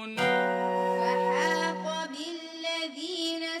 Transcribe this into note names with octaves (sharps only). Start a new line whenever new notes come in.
F#3 B3 B4 F5 G5 A#5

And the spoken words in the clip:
فحاق بالذين